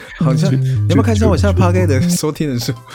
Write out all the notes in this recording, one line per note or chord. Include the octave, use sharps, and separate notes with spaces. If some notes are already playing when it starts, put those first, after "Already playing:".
D#3
C3
G#2
G2
F2
F2
G2
F3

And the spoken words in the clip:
好像你要不要看一下我现在 P K 的收听人数？